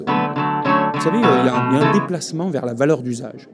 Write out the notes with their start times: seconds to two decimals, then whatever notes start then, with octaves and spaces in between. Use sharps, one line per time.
0.07 D3 F#3 A3 B3 B4
0.36 D3 F#3 A3
0.65 D3 F#3 A3 C#4 C#5
0.94 D3 F#3 A3
1.22 B2 F#3 A3 B3 B4
1.52 B2 F#3 A3
1.81 C#3 E3 G#3 A3 A4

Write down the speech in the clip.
Vous savez, euh, il y, y a un déplacement vers la valeur d'usage.